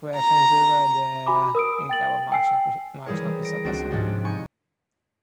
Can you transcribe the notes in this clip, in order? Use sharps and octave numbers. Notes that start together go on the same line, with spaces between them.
A#5
F#4 G#5 B5 D6
A#4 D#6 E6 D7
G5 A6 F#7
G5 G#5 E6 C7
E3 G3 G4 G#4 A#4 C#5
A#6 D7
C#2 C4 D4 F#4 D7
G#2 C3 F3 C#4 D4 G4
D#4 G#5 C#6 G6